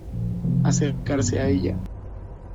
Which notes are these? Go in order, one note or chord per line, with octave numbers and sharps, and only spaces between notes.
D#1 A#1
C3 E3 F3 B3
A2 D#3 C#4
B1 G2 B3
F#1 B1 F#2